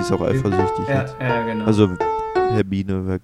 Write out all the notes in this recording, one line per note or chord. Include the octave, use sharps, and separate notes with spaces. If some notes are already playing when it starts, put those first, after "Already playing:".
Already playing: F4
F#4
A4
A#4
A4
F#4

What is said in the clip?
ist auch eifersüchtig ja, jetzt. Ja, genau. Also Hermine